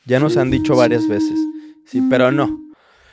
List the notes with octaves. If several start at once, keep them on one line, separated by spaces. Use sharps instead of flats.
D#4
F4
D#4
C4
D#4